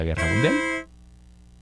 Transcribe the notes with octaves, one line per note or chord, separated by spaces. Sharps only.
E4 C5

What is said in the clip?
Guerra Mundial?